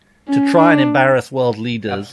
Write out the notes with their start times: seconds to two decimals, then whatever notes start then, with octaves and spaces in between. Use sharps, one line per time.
0.29 C#4
0.57 D4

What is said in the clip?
to try and embarrass world leaders.